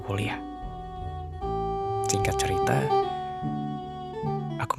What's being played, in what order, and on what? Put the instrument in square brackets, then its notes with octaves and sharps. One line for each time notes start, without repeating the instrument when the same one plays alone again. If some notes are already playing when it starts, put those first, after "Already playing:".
Already playing: [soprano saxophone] F#4
[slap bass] F#3 B3 D4
E1
E2 D3
[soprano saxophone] F#4
[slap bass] A1 [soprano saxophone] G4
[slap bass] A2 F#3
C2
B2 G3 C4
[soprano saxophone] A4
G4
[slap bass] D2 [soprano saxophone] F#4
[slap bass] D3 A3 D4
D2
[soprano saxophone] A4
[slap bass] D3 A3 C4 [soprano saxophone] G4
[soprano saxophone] F#4
E4